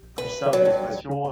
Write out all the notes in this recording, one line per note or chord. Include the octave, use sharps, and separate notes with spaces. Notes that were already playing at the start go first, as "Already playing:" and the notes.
B4
F#3
G2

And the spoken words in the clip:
plus simple expression